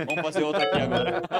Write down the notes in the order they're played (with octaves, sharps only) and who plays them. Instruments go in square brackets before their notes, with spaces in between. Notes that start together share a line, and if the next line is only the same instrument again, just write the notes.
[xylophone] D#7
[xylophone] A4 C#5 F#5 [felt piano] C5
[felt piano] A#1 B2 E5 [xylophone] F7
[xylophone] A#4 B4
[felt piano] F4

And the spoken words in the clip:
Vamos fazer outra aqui agora.